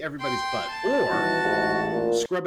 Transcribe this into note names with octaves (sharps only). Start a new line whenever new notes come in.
G5 C6
A5
D#1 E3 F#4
A1 G#2
A#2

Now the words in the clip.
everybody's butt, or scrub